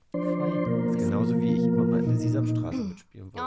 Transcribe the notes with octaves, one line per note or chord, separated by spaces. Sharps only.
F3 D4 C5 D5 C6
B2 F3 A#3 A#4
A#2 D#4